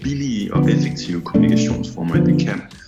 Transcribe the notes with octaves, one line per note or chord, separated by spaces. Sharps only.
D3 F3 B3
B2 A3 D4
D3 F3 B3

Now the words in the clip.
billige og effektive kommunikationsformer, at vi kan